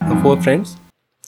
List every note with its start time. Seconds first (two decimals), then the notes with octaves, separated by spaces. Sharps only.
0.01 E2
0.07 G#2
0.12 F2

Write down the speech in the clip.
four friends